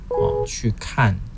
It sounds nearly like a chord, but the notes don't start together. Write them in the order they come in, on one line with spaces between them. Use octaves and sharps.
B4 G#5 G#4